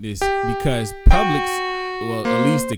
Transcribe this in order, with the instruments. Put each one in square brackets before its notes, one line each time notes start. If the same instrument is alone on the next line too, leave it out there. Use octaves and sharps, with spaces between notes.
[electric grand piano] G4
[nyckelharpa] F#4 [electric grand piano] G5
[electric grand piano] A#3 [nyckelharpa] C5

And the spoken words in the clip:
this because Publix, well, at least the